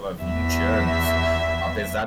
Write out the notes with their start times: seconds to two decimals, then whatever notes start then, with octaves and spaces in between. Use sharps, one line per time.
0.20 E2 E5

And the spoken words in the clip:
lá, 20 anos, apesar